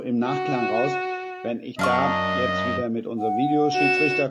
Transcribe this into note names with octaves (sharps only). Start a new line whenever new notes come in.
F#4
F#2 D4 D#5 F5 C#6
F#5
F#4 E7